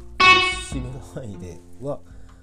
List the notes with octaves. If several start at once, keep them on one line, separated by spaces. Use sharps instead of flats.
F#4